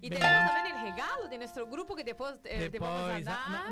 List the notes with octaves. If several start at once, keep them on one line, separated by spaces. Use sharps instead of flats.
F4 A5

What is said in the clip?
E Bien temos grande. também o regalo de nosso grupo que depois, eh, te vamos a Depois, dar.